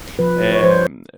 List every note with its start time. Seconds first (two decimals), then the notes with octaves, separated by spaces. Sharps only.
0.19 F3 B4
0.52 C#5
0.63 F3 C5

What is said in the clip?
eh, Eh,